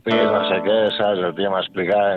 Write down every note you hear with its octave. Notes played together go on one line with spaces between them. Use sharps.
A3 D4 B4 E5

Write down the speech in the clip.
pis, no sé què, saps? El tio m'explicava,